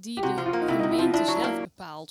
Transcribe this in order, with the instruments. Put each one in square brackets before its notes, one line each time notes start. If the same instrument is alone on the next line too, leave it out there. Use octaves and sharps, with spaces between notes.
[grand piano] G4
[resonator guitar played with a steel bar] C3 [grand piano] F#4
[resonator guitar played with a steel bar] F3
[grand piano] F4
[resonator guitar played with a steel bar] A#3
[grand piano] D#4
[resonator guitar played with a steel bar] C3 [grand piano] E4
[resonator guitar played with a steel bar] C3 [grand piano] D#4
[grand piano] E4
[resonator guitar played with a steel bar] F3 [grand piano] F4
[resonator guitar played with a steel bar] D4 [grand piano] E4
[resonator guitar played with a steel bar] F#3
[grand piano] E4
[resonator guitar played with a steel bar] A#3